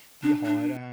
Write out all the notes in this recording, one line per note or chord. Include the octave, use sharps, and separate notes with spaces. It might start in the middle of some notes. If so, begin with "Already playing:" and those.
D4
D4